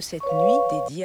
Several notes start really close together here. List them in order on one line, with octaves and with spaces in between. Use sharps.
C#6 C#5 B4 F5